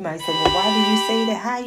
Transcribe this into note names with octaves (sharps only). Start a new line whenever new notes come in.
G4 B5